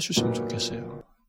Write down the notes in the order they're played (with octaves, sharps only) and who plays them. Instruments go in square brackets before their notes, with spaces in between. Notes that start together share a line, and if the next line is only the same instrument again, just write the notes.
[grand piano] A#2 F#3 B3 D#4